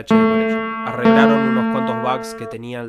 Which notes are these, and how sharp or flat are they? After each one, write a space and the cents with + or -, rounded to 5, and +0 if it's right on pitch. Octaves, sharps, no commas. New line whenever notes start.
A3 +15
A3 +35